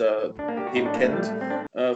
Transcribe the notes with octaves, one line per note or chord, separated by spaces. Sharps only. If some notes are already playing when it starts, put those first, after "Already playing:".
Already playing: A2 F#3 F#4
D4
A#3
G4
F#4
A2 F#3 D#4
D4
A#3
A3
G3
A3
C4
D4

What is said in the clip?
äh, Themen kennt äh,